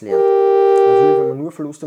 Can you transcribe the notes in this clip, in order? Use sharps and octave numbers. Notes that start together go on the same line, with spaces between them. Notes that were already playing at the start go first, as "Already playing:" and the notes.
G4 A#4